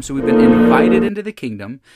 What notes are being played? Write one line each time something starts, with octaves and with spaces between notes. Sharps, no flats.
D3 F3 A#3 D#4